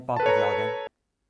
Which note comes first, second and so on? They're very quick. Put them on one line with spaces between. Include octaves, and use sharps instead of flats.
A5 B4 A4 C#5 A#5